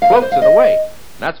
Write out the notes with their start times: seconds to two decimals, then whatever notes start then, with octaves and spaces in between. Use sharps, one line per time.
0.02 F5
0.12 B4
0.22 C5
0.32 F5
0.42 D#5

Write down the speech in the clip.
floats it away. That's